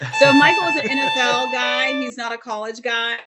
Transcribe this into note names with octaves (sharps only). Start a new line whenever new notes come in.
A5
A5
D5